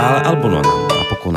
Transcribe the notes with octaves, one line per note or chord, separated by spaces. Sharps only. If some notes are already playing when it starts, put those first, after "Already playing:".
Already playing: D3 G#3
B4
D5